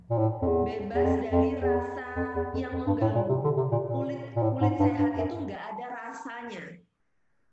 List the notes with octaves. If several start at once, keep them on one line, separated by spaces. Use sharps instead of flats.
A#2
A2
F2
E2
E2
F2
F2
E2
F2
E2
F2
F2
G2
A2
A#2
C3
D3
C3
A#2
A#2
A#2
A2
G#2
G2
G2
F#2